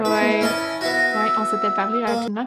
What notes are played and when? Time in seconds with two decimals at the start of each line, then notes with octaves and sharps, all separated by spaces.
0.05 E4 B4
0.41 C#4 D#5 A5
0.81 B3 E4 F#4 A#6
1.12 E6
2.07 A#3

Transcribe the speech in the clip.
Ouais. Oui, on s'était parlé rapidement.